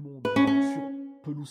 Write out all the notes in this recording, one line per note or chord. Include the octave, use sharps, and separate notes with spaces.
B4
C#4
C#4